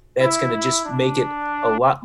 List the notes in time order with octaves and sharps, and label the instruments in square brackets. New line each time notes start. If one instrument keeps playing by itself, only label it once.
[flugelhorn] E4
E4
D4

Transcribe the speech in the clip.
that's going to just make it a lot